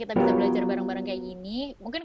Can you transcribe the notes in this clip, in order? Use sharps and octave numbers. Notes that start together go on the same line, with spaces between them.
F#3 B3 F4 G4 A#4 C#5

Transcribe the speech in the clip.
kita bisa belajar bareng-bareng kayak gini. Mungkin